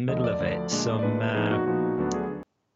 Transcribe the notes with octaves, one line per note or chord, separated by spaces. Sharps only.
D2 D3 F3 D#5
D5
D2 D3 F3
A#2 G#3 D4
D5
A#2 G#3 D4 B4
A#2 F3 B3 D#4 G#4
F#4
A#2 F3 B3 D#4 F#4
D2 D3 F#3 B3 D4 F#4
G#4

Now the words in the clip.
middle of it some. Uh,